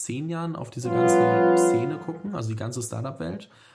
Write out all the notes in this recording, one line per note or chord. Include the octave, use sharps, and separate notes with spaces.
F3 G3 B3 C#4 F4